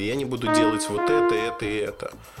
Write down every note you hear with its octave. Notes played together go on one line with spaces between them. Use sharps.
D#4
F4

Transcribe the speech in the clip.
я не буду делать вот это, это и это.